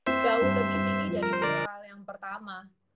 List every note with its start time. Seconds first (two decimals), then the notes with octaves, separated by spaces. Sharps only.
0.07 C4 C5 E5
0.42 G2
0.75 G2
1.08 F3
1.22 A#4
1.33 C5
1.43 D3 A#4 D5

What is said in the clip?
jauh lebih tinggi dari viral yang pertama